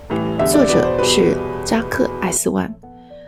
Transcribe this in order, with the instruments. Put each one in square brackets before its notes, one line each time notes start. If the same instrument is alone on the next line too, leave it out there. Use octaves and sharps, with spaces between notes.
[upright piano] A1 A2 E3 G3
E2 D3 G3 E5
D5
E2 B2 B3 D5
C5
E2 B2 G3 B4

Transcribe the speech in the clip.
作者是扎克·艾斯万，